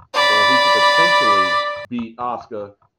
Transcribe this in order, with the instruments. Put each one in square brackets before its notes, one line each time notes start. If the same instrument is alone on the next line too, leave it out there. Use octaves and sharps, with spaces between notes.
[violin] D5 B5